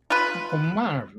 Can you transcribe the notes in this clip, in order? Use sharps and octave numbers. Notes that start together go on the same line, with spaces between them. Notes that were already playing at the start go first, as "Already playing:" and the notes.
F4 B4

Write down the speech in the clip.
como uma árvore.